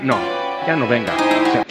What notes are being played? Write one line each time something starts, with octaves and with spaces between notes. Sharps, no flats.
C#4 F4 F#4 B4 D5 G5
F#4 B4 E5 G#5
E4 G4 C5 D#5 G#5
D#4
E4
F#4